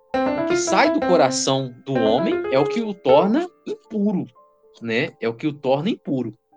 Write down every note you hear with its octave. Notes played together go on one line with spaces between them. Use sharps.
C4
D4
E4
F4
E4
E4
C4
C4
D4
E4
F4
G#4
G#4
A4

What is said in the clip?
o que sai do coração do homem é o que o torna impuro, né? É o que o torna impuro.